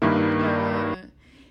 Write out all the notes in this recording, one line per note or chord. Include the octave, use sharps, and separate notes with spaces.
G2 D#3 A#3 E4